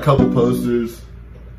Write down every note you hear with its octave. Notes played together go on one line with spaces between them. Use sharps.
F#3 B3 C#4 D4